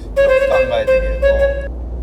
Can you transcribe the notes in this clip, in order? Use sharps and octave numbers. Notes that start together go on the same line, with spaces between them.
C#5
C5
C#5
C5
C5
C#5
C#5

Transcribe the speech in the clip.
よく考えてみると、